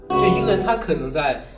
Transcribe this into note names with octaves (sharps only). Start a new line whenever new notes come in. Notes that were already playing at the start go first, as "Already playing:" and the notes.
C#2 B3 F#4